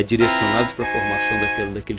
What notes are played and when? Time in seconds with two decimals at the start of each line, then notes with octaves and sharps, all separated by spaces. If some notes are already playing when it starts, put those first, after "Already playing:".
0.21 C4 E4 F4 B4 A#5
0.81 D#4 F#4 C5 G#5